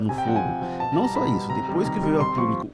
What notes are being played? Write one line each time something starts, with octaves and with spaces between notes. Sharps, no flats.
C3 G#5
G5
F3 F#5
G#5
C3
F3
B2 A5
G3
A#5
B2 B5
G3
C3 A#5
D#3 G3
C3 A#5
D#3 G3
C3 C6
F3 C#6